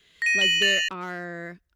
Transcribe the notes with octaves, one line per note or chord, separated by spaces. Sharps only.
A#6 D#7
F#7
A6 F7 F#7